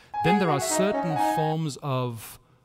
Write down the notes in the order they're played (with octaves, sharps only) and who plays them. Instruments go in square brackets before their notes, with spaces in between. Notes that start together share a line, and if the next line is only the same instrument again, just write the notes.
[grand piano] G#5
[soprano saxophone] G#4 [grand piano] F#5
[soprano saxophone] F#4
[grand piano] E5
[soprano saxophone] D#4 [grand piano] D#5
[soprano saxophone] C#4
[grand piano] F#5
[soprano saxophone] D#4 [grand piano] G#5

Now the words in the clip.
then there are certain forms of